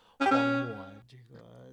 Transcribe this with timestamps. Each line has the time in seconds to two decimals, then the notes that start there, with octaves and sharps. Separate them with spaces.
0.21 C#4
0.26 G4
0.31 C#4